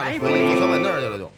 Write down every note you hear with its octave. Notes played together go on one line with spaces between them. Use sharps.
A2 A3 C4 F4 A4 C5 D6